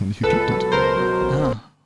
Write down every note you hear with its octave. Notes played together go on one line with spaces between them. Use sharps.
C#2 A4 B4
B2 F#3
C#2 A#4 C5
B2 F#3
A1